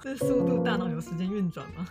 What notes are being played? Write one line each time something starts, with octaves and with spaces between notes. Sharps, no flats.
C#3 B4 C#5
F3
A#3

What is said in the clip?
是速度，大脑有时间运转吗？